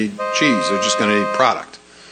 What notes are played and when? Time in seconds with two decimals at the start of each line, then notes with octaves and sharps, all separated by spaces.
0.19 C5 D#5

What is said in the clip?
need cheese. They're just going to need product.